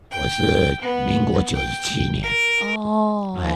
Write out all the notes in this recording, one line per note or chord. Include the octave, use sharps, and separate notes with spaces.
G5
B3
G5
A#4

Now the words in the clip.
我是民国九十七年。哦